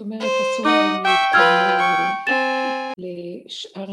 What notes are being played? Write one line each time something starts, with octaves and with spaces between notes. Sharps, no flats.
C5
D#4 D#5 F#5 D6
E5 G5 C#6
F4 B4 E6 F6 G#6
C#6
C4 G#5 A6 E7